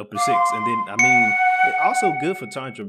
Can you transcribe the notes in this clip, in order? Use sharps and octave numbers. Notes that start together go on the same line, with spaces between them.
F5 D6
C6
F#5 C#7